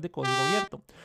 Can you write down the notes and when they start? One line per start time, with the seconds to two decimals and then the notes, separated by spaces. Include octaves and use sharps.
0.24 G4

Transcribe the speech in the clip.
de código abierto,